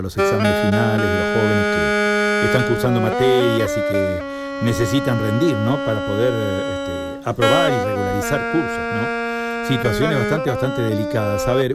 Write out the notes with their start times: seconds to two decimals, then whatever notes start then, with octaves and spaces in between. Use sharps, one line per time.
0.18 G3
0.40 A3
0.44 G#3
0.72 G#3
0.98 G#3
2.59 G#3
2.86 F#3
3.13 B3
3.40 C#4
3.59 C#4
3.66 D4
3.94 D4
4.20 C#4
7.42 C#4
7.69 B3
7.84 C4
7.96 B3
8.23 A#3
9.84 G#3
10.02 A3
10.11 G#3
10.38 C4
10.47 B3
10.55 C4
10.64 C#4
10.91 D4
11.18 C4